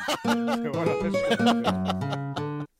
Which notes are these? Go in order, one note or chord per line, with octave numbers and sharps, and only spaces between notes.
A#3
E3
G#4
G3
C#5
A#3
F#2
C#3
D3